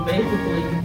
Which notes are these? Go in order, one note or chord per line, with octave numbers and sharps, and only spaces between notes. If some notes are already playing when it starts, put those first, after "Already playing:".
D#2 F#3 C#4 A#4 C#5